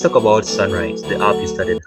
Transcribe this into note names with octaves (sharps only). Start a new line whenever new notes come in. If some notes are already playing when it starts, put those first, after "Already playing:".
Already playing: B1 B2 F#3
E4
B1 A2 E3 D4
F#4
E4
D2 D3 F#3 E4
A4
F#4
A2 E3